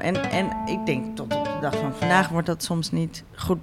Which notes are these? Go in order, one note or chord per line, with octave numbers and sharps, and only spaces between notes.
C#4
B3
A3
D4
C#4
A3
D3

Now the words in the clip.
En, en ik denk tot op de dag van vandaag wordt dat soms niet goed